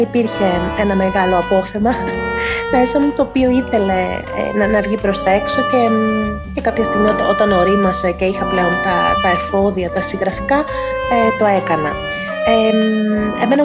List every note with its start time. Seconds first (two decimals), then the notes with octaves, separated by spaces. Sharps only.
0.23 A2 E3 A3 D4 B4
0.64 B4
1.84 A#2 F#3 A3 A#4
3.44 B2 G3 B3 D4 B4
4.26 C5
5.05 D#3 G#3 C#4 D5
6.66 C#3 F#3 A#3 D4 D5
8.26 C#3 F#3 B3 D5
9.87 E3 A3 C4 D5
10.28 C#5
10.68 C5
11.48 D#3 G3 A#3 C#5
11.88 D5
12.29 D#5
13.09 D3 F#3 B3 D#5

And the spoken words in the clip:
υπήρχε ένα μεγάλο απόθεμα μέσα μου το οποίο ήθελε ε, να, να βγει προς τα έξω και, και κάποια στιγμή όταν ορίμασε και είχα πλέον τα, τα εφόδια, τα συγγραφικά, ε, το έκανα. Ε, εμένα